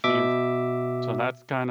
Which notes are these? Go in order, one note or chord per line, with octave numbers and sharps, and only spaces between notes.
B2 E5 D6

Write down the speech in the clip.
field. So that's kind